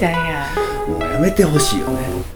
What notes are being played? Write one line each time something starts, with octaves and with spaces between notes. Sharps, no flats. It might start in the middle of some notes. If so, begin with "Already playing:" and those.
B4
G#4
E5
G4
C3
F#2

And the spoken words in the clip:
てきたんや。もうやめてほしいよね。